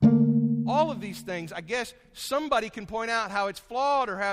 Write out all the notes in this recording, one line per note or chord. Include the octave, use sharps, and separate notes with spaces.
D3 A3 A#3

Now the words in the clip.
All of these things, I guess somebody can point out how it's flawed or how